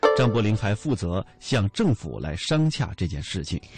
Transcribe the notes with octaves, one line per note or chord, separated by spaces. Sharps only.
A4 C5 D5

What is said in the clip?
张伯苓还负责向政府来商洽这件事情。